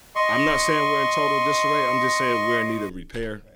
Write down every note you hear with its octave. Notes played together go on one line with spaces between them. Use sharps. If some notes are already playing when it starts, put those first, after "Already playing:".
D#5 C6 C#6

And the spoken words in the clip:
I'm not saying we're in total disarray. I'm just saying we're in need of repair Right.